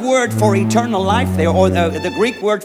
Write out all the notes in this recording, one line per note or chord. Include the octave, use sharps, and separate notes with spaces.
A2
F#2
A5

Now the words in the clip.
word for eternal life there, or the, the Greek word